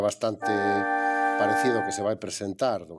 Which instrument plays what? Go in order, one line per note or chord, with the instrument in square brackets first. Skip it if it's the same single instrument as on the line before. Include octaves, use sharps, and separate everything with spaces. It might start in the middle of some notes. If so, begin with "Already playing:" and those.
[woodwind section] A#3 D4 D5 G5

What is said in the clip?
bastante parecido que se vai presentar do